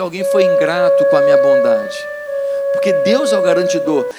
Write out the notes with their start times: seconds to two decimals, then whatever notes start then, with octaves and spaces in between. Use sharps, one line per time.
0.18 C#5
0.70 C#5
1.75 D5
2.26 C#5
3.83 B4